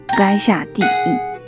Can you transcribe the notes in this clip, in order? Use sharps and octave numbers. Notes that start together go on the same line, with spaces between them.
G5 A#5
G#4 F#5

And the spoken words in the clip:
该下地狱。